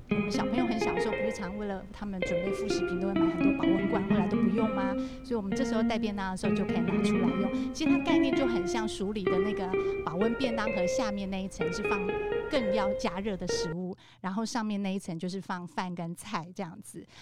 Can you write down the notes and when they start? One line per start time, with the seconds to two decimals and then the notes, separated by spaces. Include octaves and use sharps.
0.11 G#3
0.34 C4
0.58 F4
0.81 G#4
0.97 A#4
1.13 C5
2.22 C5
2.47 G4
2.70 F4
3.16 E4
3.41 C#4
3.63 E4
3.79 G3
3.95 G3
4.10 G#3
4.34 A#3
4.58 C4
5.52 A#3
6.45 G#3
6.69 A#3
6.88 G3
6.93 G#3
7.04 G#3
7.15 A#3
7.28 C4
7.86 C#4
8.09 E4
8.33 F4
9.27 G4
9.74 G4
10.21 A#4
10.44 C#5
10.67 C5
11.61 A#4
11.85 G#4
12.09 G#4
12.32 A#4
12.56 C5
13.49 A#4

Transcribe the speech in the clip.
我们小朋友很小的时候，不是常为了他们准备副食品，都会买很多保温罐，后来都不用吗？所以我们这时候带便当的时候就可以拿出来用。其实它概念就很像淑里的那个保温便当盒，下面那一层是放更要加热的食物，然后上面那一层就是放饭跟菜这样子。